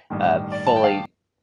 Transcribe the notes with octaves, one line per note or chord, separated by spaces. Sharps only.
A1 G2 D#3
D5
A5
G5
F5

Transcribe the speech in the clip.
uh fully